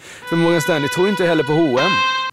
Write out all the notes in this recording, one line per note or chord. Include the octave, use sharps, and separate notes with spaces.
B4
C5